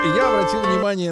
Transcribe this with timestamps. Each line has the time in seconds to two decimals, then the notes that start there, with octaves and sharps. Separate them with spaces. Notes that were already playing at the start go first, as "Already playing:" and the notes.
Already playing: D4 C5
0.21 A4
0.64 A3